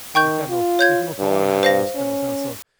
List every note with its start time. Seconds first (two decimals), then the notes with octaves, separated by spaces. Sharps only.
0.15 D#3 G5 C#6 G6
0.50 F4
0.79 C#5 G6 G#6
1.19 G2
1.63 C5 F5 A#6
1.95 C#4